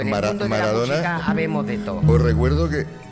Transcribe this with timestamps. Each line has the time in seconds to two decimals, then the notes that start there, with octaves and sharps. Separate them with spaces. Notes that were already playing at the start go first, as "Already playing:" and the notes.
1.28 G#3
2.03 D#2 D#3